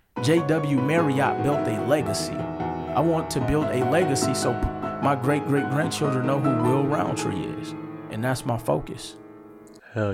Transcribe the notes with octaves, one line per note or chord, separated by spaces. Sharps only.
G#2 B4 B5
G#2 C#5 C#6
D#3 C#5 C#6
G#2 B4 B5
G#2 G#4 G#5
G#2
F#4 F#5
D#3
E5
D#3
D#3 F#4 F#5
E2
E5
D#3
E5
E2
E2 F#4 F#5
D#3
E5
D#3
E5
D#3
G#2 D#5
G#2 E5
G#2 F#4 F#5
D#3 F#4 F#5
G#2 E5 E6
D#3 F#5 F#6
G#2
G#2 E5 E6
G#2 G#4 G#5
D#3
G#4 G#5
D#3
F#5 F#6
G#2
G#2
G#2 D#5 D#6
D#3
D#3 E5 E6
B5
A2 A4 A5
A2
G#4 G#5
A2
G#4 G#5
E3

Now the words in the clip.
J.W. Marriott built a legacy. I want to build a legacy so my great great grandchildren know who Will Roundtree is, and that's my focus. Hell